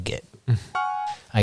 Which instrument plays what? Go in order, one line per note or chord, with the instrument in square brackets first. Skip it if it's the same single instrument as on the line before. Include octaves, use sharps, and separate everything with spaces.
[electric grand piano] F#5 C#6 F6 [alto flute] G#5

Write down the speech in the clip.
get. I